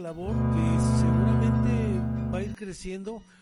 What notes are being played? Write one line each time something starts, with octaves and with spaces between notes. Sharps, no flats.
D2 B2